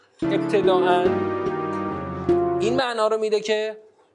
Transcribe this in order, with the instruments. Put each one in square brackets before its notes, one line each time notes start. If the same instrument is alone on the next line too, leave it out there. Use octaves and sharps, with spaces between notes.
[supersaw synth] C#3 F3 A3 D4 [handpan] E4
[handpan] F#4
[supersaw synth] G2 D#3 G3 A#3 D#4 [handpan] G4
[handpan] G4
[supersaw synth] F2 C#3 F#3
[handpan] F4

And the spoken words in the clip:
ابتداعا این معنا رو میده که